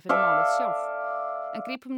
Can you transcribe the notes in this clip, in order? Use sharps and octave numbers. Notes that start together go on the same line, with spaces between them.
A4 D5 E5 F5